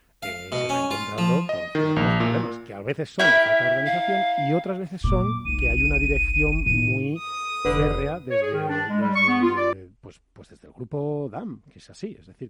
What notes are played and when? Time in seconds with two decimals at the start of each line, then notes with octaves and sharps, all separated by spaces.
0.23 F5
0.52 B2
0.69 C#4
0.91 F4
1.18 F3
1.49 D#5
1.75 D#3
1.96 A#1
2.20 A#2
3.19 E4 A#4 E5 G5
3.86 F5
5.04 F#2 A#2 D6
5.45 F#1 B1 D#7
6.66 A2 D#3 D#7
7.18 D#6
7.65 F1 D3 B4
8.31 C#5
8.42 G#4
8.54 D#3
8.69 D4
8.90 G#3
9.02 G3
9.16 C#6
9.28 B3
9.43 F4
9.57 D5